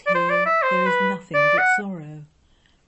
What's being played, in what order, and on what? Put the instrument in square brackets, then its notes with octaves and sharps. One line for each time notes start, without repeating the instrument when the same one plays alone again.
[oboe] D5
C5
D5
E5
C5
B4
D5
F#5